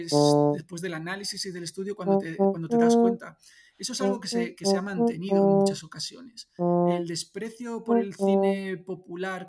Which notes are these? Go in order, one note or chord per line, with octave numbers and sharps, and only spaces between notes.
D3
G3
G3
A#3
G3
A#3
G3
A#3
G3
F3
A#3
G3